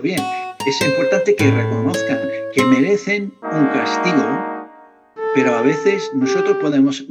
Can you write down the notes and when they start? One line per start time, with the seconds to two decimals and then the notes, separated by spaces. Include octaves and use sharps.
0.17 F#4
0.60 A#5
0.81 C5
1.39 A2
1.94 C#5
2.58 C4
3.45 G#3 A#3 D4 D#4 F#4
5.20 A4
6.23 G4